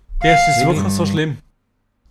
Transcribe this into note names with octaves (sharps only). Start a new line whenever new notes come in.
F5
G2